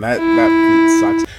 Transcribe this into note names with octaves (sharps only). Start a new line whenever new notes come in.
E4